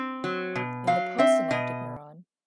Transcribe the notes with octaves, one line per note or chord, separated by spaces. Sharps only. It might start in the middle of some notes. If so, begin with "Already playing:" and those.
Already playing: C4
F#3
B2
F#3 F5
C4 E5
B2 D#5